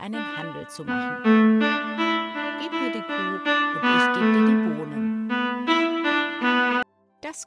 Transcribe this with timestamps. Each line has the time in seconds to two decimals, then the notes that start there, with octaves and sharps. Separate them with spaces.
0.14 D4
0.88 B3
1.24 A3
1.61 D4
1.98 E4
2.35 D4
2.72 E4
3.09 D4
3.46 D4
3.83 B3
4.20 A3
4.93 A3
5.30 B3
5.67 E4
6.04 D4
6.41 B3